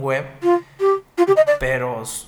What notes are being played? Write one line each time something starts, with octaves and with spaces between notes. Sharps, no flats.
F4
G4
F4
G4
D#5
D5